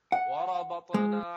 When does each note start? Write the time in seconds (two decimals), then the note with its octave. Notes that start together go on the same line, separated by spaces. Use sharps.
0.12 F#5
0.94 G#3